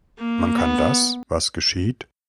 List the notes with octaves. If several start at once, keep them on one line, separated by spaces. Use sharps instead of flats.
A#3
B3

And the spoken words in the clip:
man kann das, was geschieht,